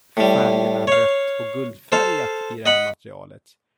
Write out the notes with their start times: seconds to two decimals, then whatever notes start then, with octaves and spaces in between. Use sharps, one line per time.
0.17 A2 G3
0.87 C#5 F5
1.92 A4 C5 F5
2.66 D#5 F#5 B5